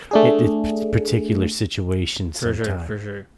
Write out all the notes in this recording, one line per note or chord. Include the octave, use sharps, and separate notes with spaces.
A3 D4 G#4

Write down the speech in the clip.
it, this particular situation. For sometime, sure, for sure.